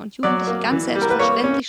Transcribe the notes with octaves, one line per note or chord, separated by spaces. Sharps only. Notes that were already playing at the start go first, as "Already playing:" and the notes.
F#3 D5
A#3
E3
G3
A#4
B4
A#3 C#5
C#4